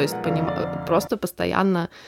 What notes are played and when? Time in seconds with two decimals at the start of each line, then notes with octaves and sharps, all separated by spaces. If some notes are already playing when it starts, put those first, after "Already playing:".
Already playing: B1 A#2 F3 G#3 G#4 A#4 B4
0.12 F#5
0.24 F1 F2 D3 F5
0.35 D#5
0.47 D5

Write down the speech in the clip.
есть поним... просто постоянно